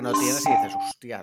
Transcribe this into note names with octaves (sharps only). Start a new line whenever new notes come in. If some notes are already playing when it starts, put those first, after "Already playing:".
Already playing: D4 G4
C6
G5